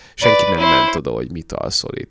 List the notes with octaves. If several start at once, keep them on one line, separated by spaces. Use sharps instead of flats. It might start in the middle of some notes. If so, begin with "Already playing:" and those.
B4 D5
E4 C5